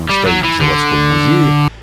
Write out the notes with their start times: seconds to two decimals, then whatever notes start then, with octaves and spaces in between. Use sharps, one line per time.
0.09 G3
0.26 F#3
0.44 E3
0.60 D3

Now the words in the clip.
он стоит в заводском музее.